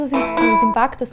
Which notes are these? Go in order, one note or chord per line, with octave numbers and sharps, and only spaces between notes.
E3 A3
E4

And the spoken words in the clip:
os, os impactos